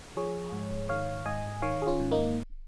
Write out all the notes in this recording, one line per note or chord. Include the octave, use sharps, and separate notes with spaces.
F3 G#4 C#5
G#2
D#3 C#5 F5
G#2 D#5 G#5
D#3 C#5 F5
G#4
C#4 F4
G#2
A#3 D#4